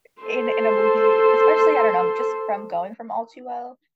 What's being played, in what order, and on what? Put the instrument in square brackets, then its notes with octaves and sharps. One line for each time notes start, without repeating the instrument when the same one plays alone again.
[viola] A4 C5